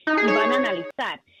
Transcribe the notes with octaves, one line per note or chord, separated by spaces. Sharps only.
D#4
G#4
C#5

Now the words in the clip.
y van a analizar.